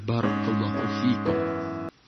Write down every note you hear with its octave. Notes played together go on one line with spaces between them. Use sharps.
G#2 G#3 C#4
G#2 G#3 C#4
F#2 E3 B3 E4